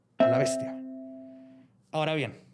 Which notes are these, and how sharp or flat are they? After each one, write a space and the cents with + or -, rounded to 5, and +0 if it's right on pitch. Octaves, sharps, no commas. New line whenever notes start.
C4 +0 E5 +0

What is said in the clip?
a la bestia. Ahora bien,